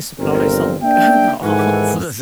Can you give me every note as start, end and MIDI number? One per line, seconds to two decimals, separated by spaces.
0.20 0.76 31
0.20 0.76 46
0.20 0.76 60
0.20 0.76 70
0.82 1.31 58
0.82 1.31 62
0.82 1.31 76
0.82 1.31 79
1.42 1.98 44
1.42 1.98 51
1.42 1.98 52
1.42 1.98 69
1.42 1.98 78
1.42 1.98 80